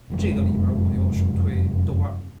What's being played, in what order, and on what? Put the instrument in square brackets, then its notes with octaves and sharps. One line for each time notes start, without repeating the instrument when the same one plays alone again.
[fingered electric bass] F1 F#2 G#3